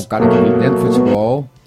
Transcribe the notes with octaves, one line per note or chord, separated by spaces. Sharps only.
B2 F#3 A3 A#3
A#3
B3